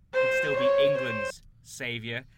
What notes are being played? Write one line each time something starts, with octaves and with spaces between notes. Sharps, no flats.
C5
C#5
C5